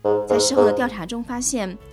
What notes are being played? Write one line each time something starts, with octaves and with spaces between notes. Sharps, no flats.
G#2
G#2
G#2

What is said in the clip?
在事后的调查中发现，